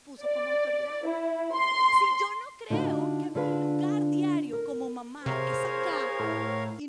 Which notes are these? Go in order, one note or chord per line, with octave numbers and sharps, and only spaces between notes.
D5
E4
C6
D3 D#4 F4 F#4
D3 D4 F4 G#4 B4
A#4
C3 G#4 A#4 C5 C#5 F5
A2